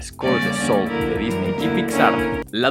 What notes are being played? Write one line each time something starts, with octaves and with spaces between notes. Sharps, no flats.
E2 C#3 G3 A#3 C#4 D5
D2 D3 A#3 C#4
D2 D3 A#3 E4 A#4
F#2 E3 G3 A#4
D2 D3 A#3 E4
D3 A#3 C#4 E4 A#4